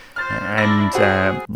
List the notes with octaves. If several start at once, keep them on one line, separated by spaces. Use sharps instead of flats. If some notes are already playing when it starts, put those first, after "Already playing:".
C5 F6 A6
D4 E4 E6 A6 A#6
F#4 G#4 C5